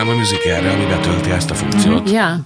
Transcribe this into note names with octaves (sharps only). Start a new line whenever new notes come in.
A#4
D#3 C#4
G#2